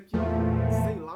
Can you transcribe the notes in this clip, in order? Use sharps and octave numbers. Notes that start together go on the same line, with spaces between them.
E2 A#2 F3 A3